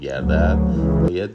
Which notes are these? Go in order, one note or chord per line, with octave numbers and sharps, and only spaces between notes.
D2 C#3 F#3 A#3
C#2 C#3 E3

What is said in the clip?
گردد باید